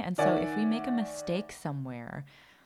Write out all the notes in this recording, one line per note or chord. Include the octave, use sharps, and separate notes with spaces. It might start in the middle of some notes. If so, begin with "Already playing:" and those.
D#3 C#5 D5 E5 F#5 G#5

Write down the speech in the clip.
And so if we make a mistake somewhere,